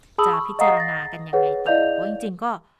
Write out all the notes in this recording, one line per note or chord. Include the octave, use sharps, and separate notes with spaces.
G#4 A5 B5 D#6 E6 F#7
C#6
D#5 F5 F#5 A#5 D#6 C7
A6 A#6
G#4 B4 C#5 F#5
E4 D5 D#5 F5 G6 F7